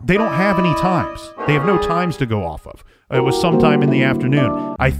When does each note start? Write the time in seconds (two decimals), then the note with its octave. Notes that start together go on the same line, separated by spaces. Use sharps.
0.16 E4 D5 D#5
1.38 A2 A#3 B3 C#4 D#4 G4
1.63 G3 G#4
3.14 E4 F#4 G4 A#4
3.51 C3 G3 A#3 F#4 G4 C5
3.83 D3 E4
4.37 D4 D5 E5